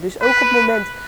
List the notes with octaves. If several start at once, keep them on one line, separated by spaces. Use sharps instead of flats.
B4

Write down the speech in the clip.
Dus ook op het moment